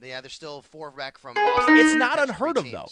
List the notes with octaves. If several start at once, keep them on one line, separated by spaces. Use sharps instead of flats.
G#4
B4
B3
D#4